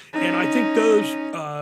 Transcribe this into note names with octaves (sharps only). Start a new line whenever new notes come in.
C#4 D#4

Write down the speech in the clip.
And I think those.